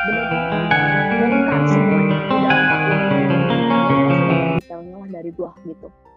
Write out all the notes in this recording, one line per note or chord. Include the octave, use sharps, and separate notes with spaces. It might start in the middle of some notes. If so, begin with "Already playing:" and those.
Already playing: F5 G5
E3
E3
G#3
D3 F#5 G#5
G3
A#3
C#4
D3
G3
D#3
G3
C4
D#3 F#5 G#5
D#3
G3
C#3
F3
A#3
C#4
C#3
F3
E3